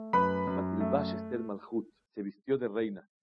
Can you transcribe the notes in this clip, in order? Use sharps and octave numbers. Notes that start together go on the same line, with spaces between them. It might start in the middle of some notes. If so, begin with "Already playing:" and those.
Already playing: A3
F#2 B4 B5
F#2
A3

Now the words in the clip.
Batilbash Esther Malchut. Se vistió de reina.